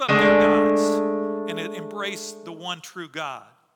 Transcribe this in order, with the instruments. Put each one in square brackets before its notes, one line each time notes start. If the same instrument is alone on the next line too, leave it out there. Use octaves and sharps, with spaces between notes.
[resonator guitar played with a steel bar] G#3 A3 D4